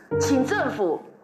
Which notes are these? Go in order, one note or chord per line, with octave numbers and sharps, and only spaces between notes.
G2 D3 A#4